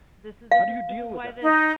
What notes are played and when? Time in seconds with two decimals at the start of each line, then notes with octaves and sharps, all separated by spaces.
0.52 F5
1.42 D#4